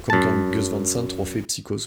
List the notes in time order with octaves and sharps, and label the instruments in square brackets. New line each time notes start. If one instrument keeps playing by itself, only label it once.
[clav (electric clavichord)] F#2 A5